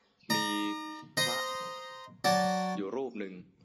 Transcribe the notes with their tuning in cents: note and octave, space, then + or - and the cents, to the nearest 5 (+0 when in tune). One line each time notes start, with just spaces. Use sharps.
D5 +45 A#5 +0
C5 -10 D#5 -5 A#5 +0
F#3 +0 D5 -10 A5 +0